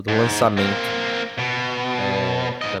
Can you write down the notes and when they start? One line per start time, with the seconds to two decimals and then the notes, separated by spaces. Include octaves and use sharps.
0.08 G#2
0.57 A#3 C4
1.39 B2
2.62 G#2 D#5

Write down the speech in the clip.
do lançamento. É, da